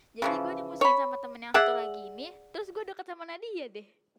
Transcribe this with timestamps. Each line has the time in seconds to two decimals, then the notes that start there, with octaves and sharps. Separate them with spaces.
0.22 C#3 E3 F3
0.81 C#5 B5
1.54 G#4 D5 E5 F#5